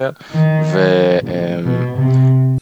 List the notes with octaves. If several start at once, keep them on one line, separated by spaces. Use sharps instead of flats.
D#3
B2
C3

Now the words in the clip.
ו... אמ,